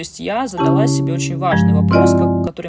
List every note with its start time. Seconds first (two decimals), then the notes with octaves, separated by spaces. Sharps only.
0.58 C#3 C#4 E4 G4 A5
1.51 G2 F3 G#3
1.91 C4 E4 F4 D5 D#5 G#5
2.19 G#5